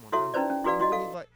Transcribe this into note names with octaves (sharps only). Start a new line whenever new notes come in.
E4 F#4 A4 C#5 E5
C#4 D#4 E4 B4 C5 D5
C#4
E4 F#4 G#4 B4 D5 F5
E4 F#4 D#5
A4 F5